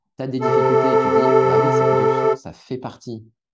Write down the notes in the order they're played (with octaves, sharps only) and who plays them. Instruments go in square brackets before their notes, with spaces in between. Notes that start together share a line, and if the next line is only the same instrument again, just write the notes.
[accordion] C3 A4